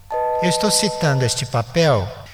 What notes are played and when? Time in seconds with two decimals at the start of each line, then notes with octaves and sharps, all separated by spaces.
0.11 B4 D#5 A5